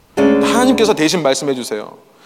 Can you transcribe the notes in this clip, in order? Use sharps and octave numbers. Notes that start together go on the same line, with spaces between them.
D2 D3 G#3 C#4 D5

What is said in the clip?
하나님께서 대신 말씀해 주세요.